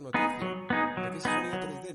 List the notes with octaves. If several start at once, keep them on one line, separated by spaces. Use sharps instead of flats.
B3 D#4 G#4
F#3
B3 D#4 G#4
F#3
B3 D#4 G#4
F#3